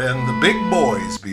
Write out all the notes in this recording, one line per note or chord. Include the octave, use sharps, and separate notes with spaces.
A3 B4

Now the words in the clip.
and the big boys be